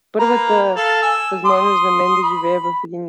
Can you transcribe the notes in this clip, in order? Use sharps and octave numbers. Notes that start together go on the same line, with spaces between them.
A#3 B4 A#5
A4 F5 A5
G#5 E6
C6 D#6
B5